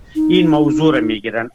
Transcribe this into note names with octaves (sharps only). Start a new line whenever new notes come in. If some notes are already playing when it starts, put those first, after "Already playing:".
D#4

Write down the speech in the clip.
این موضوع را می‌گیرن.